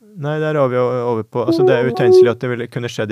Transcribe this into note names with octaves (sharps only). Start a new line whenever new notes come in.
E4
F#4
A#4
A#3
F#4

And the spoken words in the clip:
Nei, der er vi over på Altså, det er utenkelig at det ville kunne skjedd